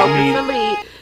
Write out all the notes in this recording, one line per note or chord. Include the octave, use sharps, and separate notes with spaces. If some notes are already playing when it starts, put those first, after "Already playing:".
Already playing: G#4 A#4
G#4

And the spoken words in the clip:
I mean- For somebody,